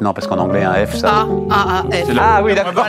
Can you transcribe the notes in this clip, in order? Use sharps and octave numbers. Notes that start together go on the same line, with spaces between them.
G#3 C#5
D5
C3 D#5
D5
E3
D2
A#3
A4
D3
G4
G3 F#4
F#2
E2 F#4
G4
C#3
G#4
E3 G#4
E2 A#4
A3 G4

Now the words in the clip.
Non, parce qu'en anglais, un F, ça... A, A, A, F. La- Ah oui, d'accord.